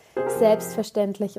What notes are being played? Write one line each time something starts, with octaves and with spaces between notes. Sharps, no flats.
C3 G#4 C5
G4 A#4
F3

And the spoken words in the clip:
selbstverständlich.